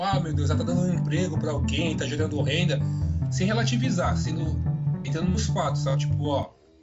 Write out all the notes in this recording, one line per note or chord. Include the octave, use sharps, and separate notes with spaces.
D3 C4
F#2
G2 B3
A3
B3
D3
D3 G3
G2
B2 A3
E2
A3
B2
G3
F#3
B2
G2 F#3
D3
D3
G2
E2
C3
C3
C3
B2 E3
E2
E3
B2 E3
D3
E2
D3 E3
D3
F#3
D3
G3
E2
D3
D3
D3
G2
D4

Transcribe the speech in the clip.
ah, meu Deus, ela tá dando um emprego pra alguém, tá gerando renda, sem relativizar, sendo entrando nos fatos, sabe? Tipo, ó,